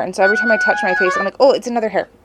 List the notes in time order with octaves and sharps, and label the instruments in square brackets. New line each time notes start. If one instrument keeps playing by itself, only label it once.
[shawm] F#5
F#5
F#5
F#5
G#5
G#5
F#5
C#5
D5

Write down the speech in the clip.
And so every time I touch my face, I'm like, oh, it's another hair.